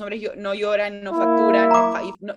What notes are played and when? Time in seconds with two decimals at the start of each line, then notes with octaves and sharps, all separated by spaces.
1.13 A#3 E4
1.71 A#5 D6